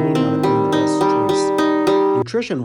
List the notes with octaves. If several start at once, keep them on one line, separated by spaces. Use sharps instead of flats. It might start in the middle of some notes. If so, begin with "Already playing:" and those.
Already playing: D#3 E4
C4
G3
D#4
G3
G3
D#4
G3